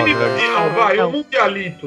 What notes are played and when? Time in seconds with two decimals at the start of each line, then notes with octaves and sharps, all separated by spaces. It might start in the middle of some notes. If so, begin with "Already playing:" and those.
Already playing: C5
0.09 C3
0.25 C3 F4
0.40 A#3
0.56 G#3 G#5
0.72 F3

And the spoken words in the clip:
mini melhor dizendo. mundial, vai, Não. o mundialito.